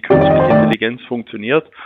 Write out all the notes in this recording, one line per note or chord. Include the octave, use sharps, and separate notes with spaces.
F2 D#3 G3 D5
D5
D#5
C5
D#3 A3 D5